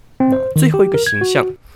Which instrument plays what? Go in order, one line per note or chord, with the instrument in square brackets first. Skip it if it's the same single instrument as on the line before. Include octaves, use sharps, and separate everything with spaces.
[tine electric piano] C4
C5
D#3
G4
A#4
G#6
F#4